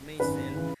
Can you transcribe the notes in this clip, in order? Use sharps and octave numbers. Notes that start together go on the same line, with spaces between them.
G#1 F#2 D#3 B4
C#3 E3